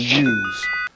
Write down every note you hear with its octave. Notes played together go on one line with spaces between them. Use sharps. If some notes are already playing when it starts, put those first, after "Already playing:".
D#7
F#6
D#6
B6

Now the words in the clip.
use